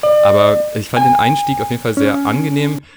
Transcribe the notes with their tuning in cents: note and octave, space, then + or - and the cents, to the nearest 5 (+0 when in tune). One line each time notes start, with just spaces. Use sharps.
D5 +40
G#5 -30
C#4 +15